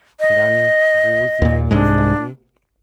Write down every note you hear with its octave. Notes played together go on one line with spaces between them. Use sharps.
D#5
D#2 A#2
C2 G#2 G#3 D4